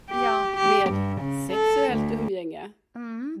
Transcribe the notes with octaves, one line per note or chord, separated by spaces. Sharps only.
G4
G4
G2
C#3
A4
D2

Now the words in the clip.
Ja, med sexuellt umgänge, Mm.